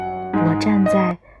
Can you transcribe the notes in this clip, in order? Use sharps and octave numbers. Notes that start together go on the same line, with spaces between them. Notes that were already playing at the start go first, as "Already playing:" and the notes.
Already playing: F#2 F#3 F#5
G#2 G#3
D#5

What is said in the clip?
我站在。